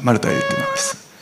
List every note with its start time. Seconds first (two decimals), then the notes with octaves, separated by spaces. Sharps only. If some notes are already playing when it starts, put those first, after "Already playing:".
0.27 C#5